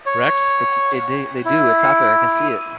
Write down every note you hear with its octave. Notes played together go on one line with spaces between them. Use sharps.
C#5
E4